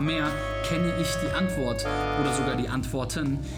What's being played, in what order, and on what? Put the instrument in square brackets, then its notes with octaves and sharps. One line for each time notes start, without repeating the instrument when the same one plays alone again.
[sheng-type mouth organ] C#5 [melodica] D#5 E5 C#6
[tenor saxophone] D3 [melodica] B3 D#5 F5